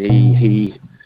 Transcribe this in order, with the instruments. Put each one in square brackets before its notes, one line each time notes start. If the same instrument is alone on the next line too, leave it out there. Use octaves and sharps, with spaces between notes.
[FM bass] B2